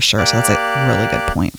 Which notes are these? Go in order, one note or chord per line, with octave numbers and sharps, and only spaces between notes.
A#3 G4 D5 D6 F#6